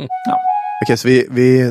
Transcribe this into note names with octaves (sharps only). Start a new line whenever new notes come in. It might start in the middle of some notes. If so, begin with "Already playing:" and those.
F#5
F#5
G#5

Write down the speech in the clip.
Ja. Ok, så vi, vi